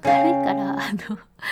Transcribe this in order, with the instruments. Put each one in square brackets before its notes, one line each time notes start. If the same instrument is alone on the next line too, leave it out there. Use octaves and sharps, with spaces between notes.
[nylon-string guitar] C#3 F5 [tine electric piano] C#4 G5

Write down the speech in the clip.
軽いからあの